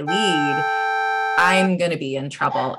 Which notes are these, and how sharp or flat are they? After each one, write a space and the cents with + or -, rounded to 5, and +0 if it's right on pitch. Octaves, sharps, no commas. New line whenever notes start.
A4 -10 G5 +0